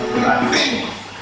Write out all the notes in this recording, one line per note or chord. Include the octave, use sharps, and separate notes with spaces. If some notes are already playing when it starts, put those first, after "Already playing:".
Already playing: B2 A3
B3
B2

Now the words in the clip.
to.